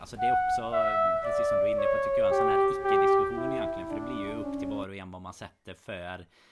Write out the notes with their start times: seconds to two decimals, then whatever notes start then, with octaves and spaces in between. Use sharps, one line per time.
0.19 F#5
0.72 E5
1.24 D5
1.78 C#5
2.31 G4
2.84 G4
3.37 E4
3.90 D4
4.43 C#4